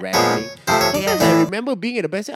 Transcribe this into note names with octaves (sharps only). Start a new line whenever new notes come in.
A#2 F3 G#3 B3 C#5
C3 F3 A3 C5
C#5
D5
D#5
A2 E3 A3 D5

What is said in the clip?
rambling. Sometimes Yeah. I remember being in the backstage.